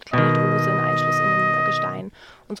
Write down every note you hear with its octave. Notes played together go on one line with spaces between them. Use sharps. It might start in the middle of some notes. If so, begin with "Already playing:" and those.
B2 D#3 D#5